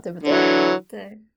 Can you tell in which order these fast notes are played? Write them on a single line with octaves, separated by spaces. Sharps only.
D3 E3 F#3